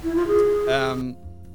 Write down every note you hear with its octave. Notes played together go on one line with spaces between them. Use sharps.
E4
F4
G#4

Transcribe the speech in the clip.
Ehm,